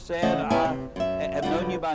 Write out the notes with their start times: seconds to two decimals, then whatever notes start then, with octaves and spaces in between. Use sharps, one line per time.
0.22 C#3 E3 A3 C#4 D#5 F#5
0.50 C#3 B3 E4 G4 C#5 G#5
0.65 C3
0.96 F#2 E5
1.42 E2 B2 D3 G3 F4 F#5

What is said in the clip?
said, I have known you by